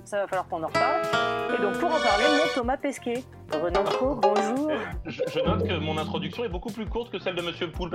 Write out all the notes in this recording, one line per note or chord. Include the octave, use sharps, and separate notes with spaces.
E4 G#4
A#3
B3
D5 F#5 C#6
B4
D#4
G3 G#3 D4
G#4 C5
G4 C#5 G#5
D3 G4
F#2 E3 F3 G3 G#3